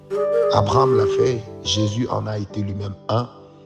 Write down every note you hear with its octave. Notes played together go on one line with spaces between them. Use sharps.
G4
G#4 D5
A#4
G#4
G4
C5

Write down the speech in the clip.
Abraham l'a fait, Jésus en a été lui-même un,